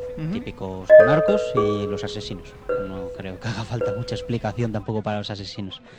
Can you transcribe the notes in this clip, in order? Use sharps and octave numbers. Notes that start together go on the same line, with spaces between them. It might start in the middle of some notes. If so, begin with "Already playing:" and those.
Already playing: B4
D#5
A4 C#5
B4
G#4
B4
B4